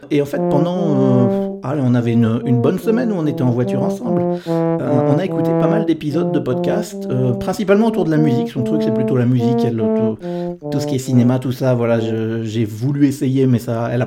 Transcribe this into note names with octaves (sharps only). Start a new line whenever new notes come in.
F3
G3
A#3
A#3
F3
E3
G3
F3
E3
D3
E3
F3
F3
G3
A3
A#3
A3
A#3
A3
F3
D3
C3
A#2